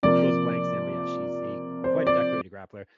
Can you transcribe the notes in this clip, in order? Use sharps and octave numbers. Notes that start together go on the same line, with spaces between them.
C3 F3 A#3 D5
C5
D5